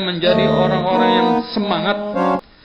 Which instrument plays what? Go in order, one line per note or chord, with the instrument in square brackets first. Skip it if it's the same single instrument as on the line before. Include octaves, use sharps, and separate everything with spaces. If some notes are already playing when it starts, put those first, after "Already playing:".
[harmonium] D#2 A3 D#5
A#3 B3 D#4 B4
G#3
F#3 C#4 D4 C5 C#5 F5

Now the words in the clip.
menjadi orang-orang yang semangat